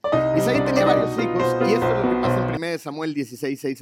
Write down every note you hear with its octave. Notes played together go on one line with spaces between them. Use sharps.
D5
C2 D#4 D#5
C3 G3
C2 D4 D5
C5
C3 G3 D4 D5
D#4 D#5
B2
B3 F4
B2 C5
B3 F4
B1 C5
B2 B3
B1 C5